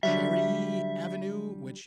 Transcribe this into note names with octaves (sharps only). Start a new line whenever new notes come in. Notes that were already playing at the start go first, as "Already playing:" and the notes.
D3 F#3 G3 E5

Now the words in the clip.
Cherry Avenue, which